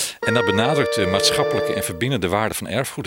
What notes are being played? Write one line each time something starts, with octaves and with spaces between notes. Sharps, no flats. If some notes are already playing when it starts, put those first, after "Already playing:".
A#4 A#5
D5
D#3 F4 A4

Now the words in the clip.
en dat benadrukt de maatschappelijke en verbindende waarde van erfgoed.